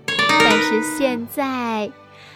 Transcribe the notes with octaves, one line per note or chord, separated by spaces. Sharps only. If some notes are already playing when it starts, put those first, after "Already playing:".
C#5
D5
D#4
A#4
B4